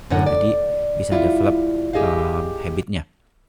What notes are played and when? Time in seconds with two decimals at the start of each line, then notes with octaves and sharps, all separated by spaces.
0.10 F#2 A2 D3 C#5 F#5
0.26 D5
1.12 G3 E4 F4
1.93 G4 G#4 D#5 F5